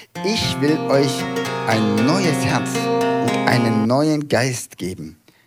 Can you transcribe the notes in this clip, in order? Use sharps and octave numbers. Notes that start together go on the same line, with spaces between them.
F3
C3
A#3
C3
F#3 A#4
A#4
C3 G#4
A#3 F4
C3
F#3
C3
A#3
C3
G#3
G#3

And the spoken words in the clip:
ich will euch ein neues Herz und einen neuen Geist geben.